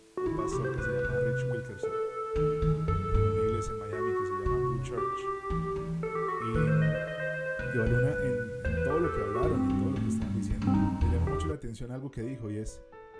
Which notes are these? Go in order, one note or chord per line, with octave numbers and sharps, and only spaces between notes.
F#4
D#3 E4
F#4
C3 G4
C5
C3 B4
C3
A4
D#3
D#3
F#2 A4
G2
F#4
C3
G4
E3
E3
A4
G4
F#4
A4
D#3 B4
C5
D#5
C5
D#5
C5
C5
C5
C3 B4
B2
G2
E2 C5
B4
G4
A4
G4
F#4
G2
C4
G2
A2
G2
A2
G2
C4
F#2 D#4
E2
G4